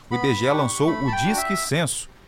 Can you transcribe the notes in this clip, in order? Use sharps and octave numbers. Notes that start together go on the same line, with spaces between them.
B3 B5
D4 G4 C#6
A3 B5
A5
G5
D4 F#4
E5